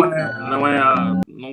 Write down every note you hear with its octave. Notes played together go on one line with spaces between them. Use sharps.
A#2 A3 C4 F#6
G2 F#3 C4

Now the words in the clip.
Não, é, não, é a- não